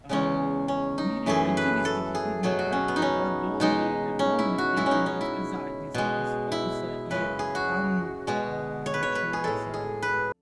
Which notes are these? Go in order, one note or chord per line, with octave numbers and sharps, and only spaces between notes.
E2 C#3 G#3 C#4
C#4
D#4
F#2 E3 A3 G#4
B4
A4
G#4
B2 F#3 A3 G#4
F#4
C#4
B3
D#4
C#4
B2 G#3 D#4
C#4
E4
F#4
B2 G#3 E4
C#4
D#4
C#4
E4
B2 G#3
E4
F#2 C#3 G#3 B4
G#4
F#4
B2 G#3
C#5
B4
C#5
B4
G#4
A2 G#3 A4
G#4
B4